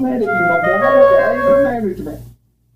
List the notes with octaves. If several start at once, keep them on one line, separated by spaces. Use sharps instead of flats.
F5
D#5
C#5
C#5
C5
C#5